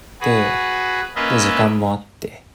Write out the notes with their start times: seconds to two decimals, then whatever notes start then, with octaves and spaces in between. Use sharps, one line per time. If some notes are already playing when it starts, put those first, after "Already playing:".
0.21 F#4 G#4 B4
1.16 A#3 C#4 F4 B4 D#5 E5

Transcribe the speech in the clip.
てで時間もあってっ